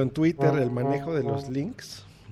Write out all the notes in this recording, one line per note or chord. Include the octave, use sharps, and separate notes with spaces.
C#3
C#3
C#3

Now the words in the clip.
en Twitter el manejo de los links